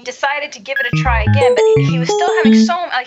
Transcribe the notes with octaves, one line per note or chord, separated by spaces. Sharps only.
G#6
D#3
C2
G#2
B4
A4
C#3
E3
G#4
A4
A3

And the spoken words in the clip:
decided to give it a try again. But he was still having so like